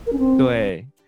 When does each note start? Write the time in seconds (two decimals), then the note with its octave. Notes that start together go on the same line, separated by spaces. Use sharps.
0.07 A#4
0.13 C#4
0.19 C4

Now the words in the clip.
对。